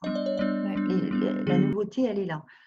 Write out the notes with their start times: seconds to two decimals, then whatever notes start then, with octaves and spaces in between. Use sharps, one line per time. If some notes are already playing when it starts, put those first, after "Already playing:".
0.04 G3 B3 D4 D#5
0.15 D5
0.26 C#5
0.37 G3 B3 D4 D5
0.75 G3 B3 D4
1.11 G3 B3 D4
1.46 D3 G3 B3 D4 G#4